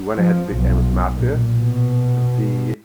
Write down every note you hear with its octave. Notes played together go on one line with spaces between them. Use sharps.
F3
B1
A#2
B2